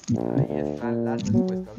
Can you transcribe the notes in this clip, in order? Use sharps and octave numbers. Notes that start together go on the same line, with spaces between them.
A#1
D2
A#2
F#3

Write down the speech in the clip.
ahí están las respuestas.